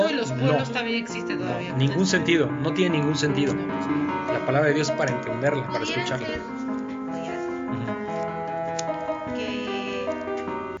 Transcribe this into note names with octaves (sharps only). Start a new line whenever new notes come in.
A#3
D#4
A#3
A#3
A#3
F3
D3
A#3
F#2
F#2
F#2
D3
D3
D3
F#2
D3
G3
D3
F#2
D3
F#3
D#4
D#4
A#3
D#4
F#3
D#4
F#3
F#3
A#3
F#3
A#3
C4
G#3
C4
E3
F4
C4
G#3
G#3
E3
E3
E3
E3
D#4
D#4
B3
B3
G4
B3
D#4
G4
F#3